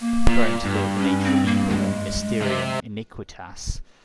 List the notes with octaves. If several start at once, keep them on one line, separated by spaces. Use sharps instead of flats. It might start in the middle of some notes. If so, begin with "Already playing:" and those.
Already playing: A#3
A#2
G2
C#4
C4
A#3
G#3
C3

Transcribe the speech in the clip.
referring to the, the nature of evil, the mysterium iniquitas,